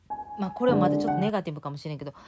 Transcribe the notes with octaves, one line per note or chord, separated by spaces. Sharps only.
G#5
D3 G#3 D4
F#5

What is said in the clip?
まあこれはまたちょっとネガティブかもしれんけど、